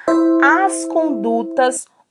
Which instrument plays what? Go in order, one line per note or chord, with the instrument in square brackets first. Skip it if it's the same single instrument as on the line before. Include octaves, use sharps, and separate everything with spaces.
[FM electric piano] E4 C5 E5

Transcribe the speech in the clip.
as condutas